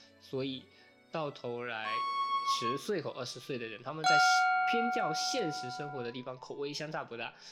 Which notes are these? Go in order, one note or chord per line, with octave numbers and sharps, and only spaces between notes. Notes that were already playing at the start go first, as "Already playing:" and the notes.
C#6
F#5 F6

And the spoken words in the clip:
所以到头来。十岁和二十岁的人，他们在偏较现实生活的地方口味相差不大，